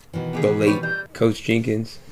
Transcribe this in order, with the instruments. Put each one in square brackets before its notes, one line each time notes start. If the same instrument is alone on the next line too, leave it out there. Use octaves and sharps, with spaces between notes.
[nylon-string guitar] B2 D#3 E3
[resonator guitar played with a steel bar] B3 G4 G#4
G3 B4 C#5
[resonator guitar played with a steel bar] G3 [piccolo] G6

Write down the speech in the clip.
the late Coach Jenkins.